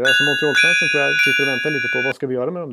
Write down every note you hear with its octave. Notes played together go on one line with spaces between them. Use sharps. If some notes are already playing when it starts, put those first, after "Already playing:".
F#6 G#6 F7
F#6 G#6 D7 D#7
D7 F7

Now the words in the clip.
Alltså Montreal-fansen tror jag sitter och väntar lite på vad ska vi göra med de